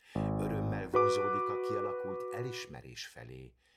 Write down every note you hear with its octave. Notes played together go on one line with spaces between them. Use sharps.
G#1
F#4 B4 D6